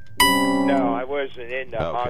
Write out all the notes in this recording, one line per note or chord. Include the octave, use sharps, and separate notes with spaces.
C3 G3 C#4 B5